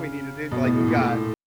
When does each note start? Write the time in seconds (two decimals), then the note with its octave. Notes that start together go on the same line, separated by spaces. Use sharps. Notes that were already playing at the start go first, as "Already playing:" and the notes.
Already playing: C#3
0.51 B2
0.64 A2
0.76 A2
0.88 A#2
1.00 A2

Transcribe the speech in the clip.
We need to do like you got